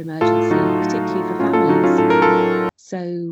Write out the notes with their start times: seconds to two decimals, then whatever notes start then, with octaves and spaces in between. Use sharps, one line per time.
0.21 A2 F4 A4
0.51 F#3 D#4 F#4
0.81 A2
1.10 F#3
1.39 A2 C#4 F4
1.53 F4 A4
1.68 F#3 D#4 F#4
1.84 C#4 F4
1.98 A2 A4
2.10 A#4
2.22 F4 A4
2.27 F#3